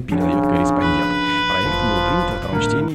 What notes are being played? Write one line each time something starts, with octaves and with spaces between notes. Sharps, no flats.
C#3 F3 D4
B4
F1 F3
A2 D3 A#4